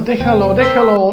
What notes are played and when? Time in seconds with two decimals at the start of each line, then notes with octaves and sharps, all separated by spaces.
0.20 E2 C3 C5 G5
0.61 A#4 C5 G5 C6 E6 B6 G7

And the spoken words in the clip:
déjalo, déjalo,